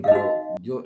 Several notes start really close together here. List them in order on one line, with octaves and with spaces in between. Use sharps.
F5 D#5 D#4 F#4